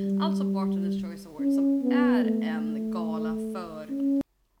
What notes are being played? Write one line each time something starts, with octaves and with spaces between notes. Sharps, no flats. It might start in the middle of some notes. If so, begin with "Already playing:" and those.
Already playing: G3
C#4
B3
A3
C#4